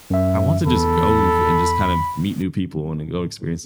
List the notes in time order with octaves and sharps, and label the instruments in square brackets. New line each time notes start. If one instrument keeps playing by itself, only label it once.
[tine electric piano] F#2 E5
[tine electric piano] E2 [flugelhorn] A4 [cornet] B5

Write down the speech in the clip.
I want to just go and just kind of meet new people and go experience